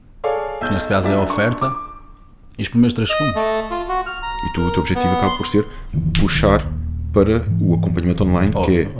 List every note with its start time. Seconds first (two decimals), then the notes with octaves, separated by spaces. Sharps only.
0.24 G#4 A4 C#5 D5 F5
0.61 B1 E6 G6
1.03 F#2 F#3 D4 D5 E5
1.30 D4 C#6
1.61 D6
3.10 D#5
3.36 A3
3.71 F4
3.89 F#4
4.06 F6
4.23 A#5
4.57 A#4
4.95 B3
5.27 C6
5.93 F#1 D2 D#3 E3
6.35 B1 D#3
6.64 D#1
7.46 G#2 E3
8.19 F1 E2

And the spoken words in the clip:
que neste caso é a oferta. E os primeiros 3 segundos. E tu, o teu objetivo acaba por ser puxar para o acompanhamento online, óbvio, que é.